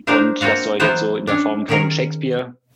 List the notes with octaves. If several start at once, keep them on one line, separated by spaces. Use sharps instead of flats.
D4 D#4 A#4 C5 F5
A#3 C4 F4 F#4 F5
E3 F#3 B3 F4 C5 A5
C#4 D4
D#3 C#4 G#4 A#4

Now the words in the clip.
Und das soll jetzt so in der Form von Shakespeare